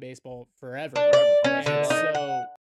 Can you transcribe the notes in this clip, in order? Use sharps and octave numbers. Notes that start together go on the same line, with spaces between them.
D4
D5
C#4
D3
D#4
F#5